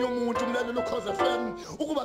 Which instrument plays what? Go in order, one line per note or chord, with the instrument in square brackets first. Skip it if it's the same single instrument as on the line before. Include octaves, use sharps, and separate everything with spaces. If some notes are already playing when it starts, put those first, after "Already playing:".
Already playing: [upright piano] B4
[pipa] D3 F3 A3 [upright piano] C5
[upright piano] E5
G4
[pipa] B3 D4 A4 D5 [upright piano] F4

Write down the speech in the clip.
yomuntu umlalelo cause FM ukuba